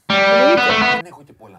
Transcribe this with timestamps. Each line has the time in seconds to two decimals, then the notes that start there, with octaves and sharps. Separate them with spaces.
0.10 G3
0.57 B3
0.69 A3
0.81 B3